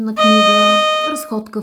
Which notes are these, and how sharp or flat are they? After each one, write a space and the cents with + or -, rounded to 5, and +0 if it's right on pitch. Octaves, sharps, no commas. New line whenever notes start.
D#5 -10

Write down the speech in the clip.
на книга, разходка